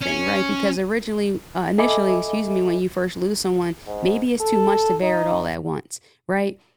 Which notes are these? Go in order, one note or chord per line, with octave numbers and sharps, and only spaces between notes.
C#4
A4 D#5 E5 G#5 B5 D6
G#2
A4
D#4